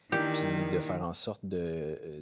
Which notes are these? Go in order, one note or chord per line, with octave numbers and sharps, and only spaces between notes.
D#3 E3 A#3 D4 G4